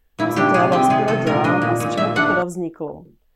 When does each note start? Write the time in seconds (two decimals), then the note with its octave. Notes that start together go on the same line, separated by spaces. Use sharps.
0.19 A#2 E4
0.36 D4 G4
0.54 C3 G#4
0.72 C4 G4
0.90 C3 G#4
1.08 C3 A4
1.27 A#2 A#4
1.44 D4 D#5
1.62 A#2
1.80 A#2
1.97 A#2 E5
2.16 D4 F#5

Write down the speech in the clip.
co to já vlastně teda dělám a z čeho to teda vzniklo.